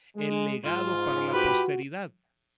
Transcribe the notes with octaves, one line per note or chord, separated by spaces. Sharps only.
G#3
G#2 F4
F#4 G4 B4